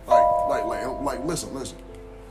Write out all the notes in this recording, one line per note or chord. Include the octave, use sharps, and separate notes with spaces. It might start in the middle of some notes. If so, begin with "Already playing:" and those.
D5 D#5 F5 B5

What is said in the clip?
Like like like like listen, listen.